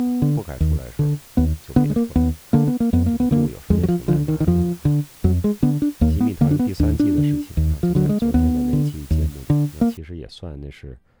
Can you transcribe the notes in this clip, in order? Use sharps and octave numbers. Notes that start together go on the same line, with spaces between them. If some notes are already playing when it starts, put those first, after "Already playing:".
Already playing: B3
D3
D#2
D3
D#2 B3
D3 B3
G#3
A#3
D#2 B3
D3 A#3
B3
A#3
F2 B3
A#3
B3
D3 A#3
F2 G#3
F#3
F3
D3 F3
D#3
D#3
F2 F3
D3
F2 F#3
G#3
D3 B3
D4
D#2 A#3
B3
D3 A#3
D4
B3
D#2 D4
D4
D3
D#2
F3
D3 F#3
G#3
A#3
D#2 B3
D3
D#2
D3
A#3